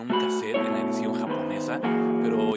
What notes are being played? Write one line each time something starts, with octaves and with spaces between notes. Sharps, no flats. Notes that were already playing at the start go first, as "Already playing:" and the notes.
A3 F#4 B5
B2 A3 E4 C#5
D#3 B3 B4 C5
E3 F#3 A#3 F#4 G#4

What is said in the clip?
un cassette en la edición japonesa pero